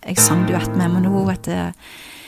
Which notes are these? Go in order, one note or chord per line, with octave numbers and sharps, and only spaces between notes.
A2 D#3 C4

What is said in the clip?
jeg sang duett med, men hun heter